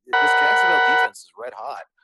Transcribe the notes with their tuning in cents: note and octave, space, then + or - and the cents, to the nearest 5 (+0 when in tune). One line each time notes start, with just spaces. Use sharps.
A#4 +0 F#5 +15 B5 +0